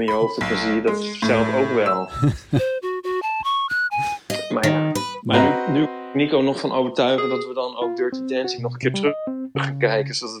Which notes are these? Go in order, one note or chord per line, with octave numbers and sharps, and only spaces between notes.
B5
B1
G#3
A2
E6
C5
F#4
F#4
A5
C#6
F#6
G#5
D#5
D#3
B4
C4 F#4 B4 C5 D#5 A#5
G#4
F4
C4
F#4
B2
C3
G3
D#5
C4
C#3